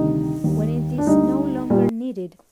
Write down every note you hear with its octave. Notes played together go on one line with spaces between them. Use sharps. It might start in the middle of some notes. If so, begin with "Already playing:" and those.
Already playing: D2 C3 D#3 G3 D#4
D#2 D#3 G3
D4
D2 D3 G3 D#4
A#2 G3